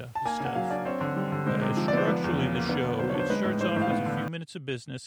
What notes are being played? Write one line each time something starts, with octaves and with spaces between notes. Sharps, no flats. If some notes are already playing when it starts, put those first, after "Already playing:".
A5
A#3 G#5
C#3 F#5
F#3 F5
D4 D5
C4 C#5
D3
G3
D3
G#3 C5
C3
F3
D5
B3 C5
F3 B4
E2
C#3
A#3
B3
D3
F#3 C5
C#5
D4 C5
G#3 B4
A2
E3 C5
C5
A2
F5
B3
D3